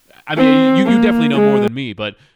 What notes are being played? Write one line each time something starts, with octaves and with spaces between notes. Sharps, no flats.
C4
A#3
G#3